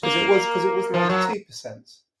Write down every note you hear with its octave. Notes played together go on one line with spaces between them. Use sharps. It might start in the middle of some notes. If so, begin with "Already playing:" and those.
A#3
F3
F#3